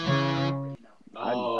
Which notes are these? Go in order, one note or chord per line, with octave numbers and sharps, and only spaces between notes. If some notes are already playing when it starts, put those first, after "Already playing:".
Already playing: E3
C#3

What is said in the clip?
Oh.